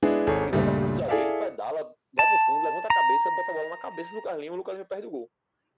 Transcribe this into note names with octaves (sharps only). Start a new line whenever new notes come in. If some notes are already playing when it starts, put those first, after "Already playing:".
G#3 B3 D4 E4 G#4
G#1 G#4 A4 C#5
C#2 G2 A#2 C#3 G3 A3
E4 G#4 A4 D5 E5 F5
A5
A#5